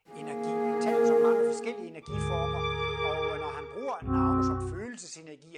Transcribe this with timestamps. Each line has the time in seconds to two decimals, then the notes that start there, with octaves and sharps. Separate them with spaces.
0.11 A#3 G#4
0.88 A#4
2.08 D2 G#2 G#4 A#4 D6
4.02 B1 F#2 C4 F#4